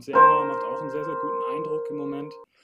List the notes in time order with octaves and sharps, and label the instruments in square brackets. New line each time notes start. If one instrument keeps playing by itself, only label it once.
[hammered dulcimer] A#4 C5